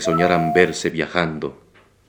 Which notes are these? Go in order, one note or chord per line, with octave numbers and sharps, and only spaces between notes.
E5
E6
F5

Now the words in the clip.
soñaran verse viajando,